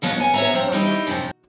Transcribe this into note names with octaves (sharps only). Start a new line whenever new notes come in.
D#2 F3 F#3 B3
C#4 G#5
C#5 E5 A#5
F3 C4
G3 D#4 E4 G4
F#2 C3 F3